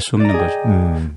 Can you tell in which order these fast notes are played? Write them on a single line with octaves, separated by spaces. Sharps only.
D5 A#5 D#5 G#4 G5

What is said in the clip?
수 없는 거죠. 음,